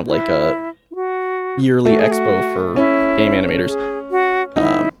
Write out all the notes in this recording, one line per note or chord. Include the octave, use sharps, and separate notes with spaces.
E4
E4
F#4
A3 F#4
G#4
F#4
C#4 E4
G#4
F#4
D#4 E4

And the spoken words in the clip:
of like a yearly expo for game animators. Um,